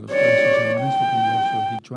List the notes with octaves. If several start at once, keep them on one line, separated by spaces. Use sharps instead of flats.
C#5 D5
G5